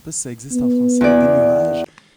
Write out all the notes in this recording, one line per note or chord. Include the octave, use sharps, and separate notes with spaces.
B3
E2 D5